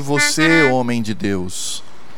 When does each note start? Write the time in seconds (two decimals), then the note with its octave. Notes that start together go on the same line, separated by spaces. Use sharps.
0.17 D4
0.40 D#4
0.48 D4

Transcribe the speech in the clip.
você, homem de Deus.